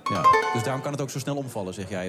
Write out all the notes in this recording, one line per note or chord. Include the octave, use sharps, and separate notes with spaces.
C#6
D#5
C5
A4
F#5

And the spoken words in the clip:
Ja. Dus daarom kan het ook zo snel omvallen, zeg jij.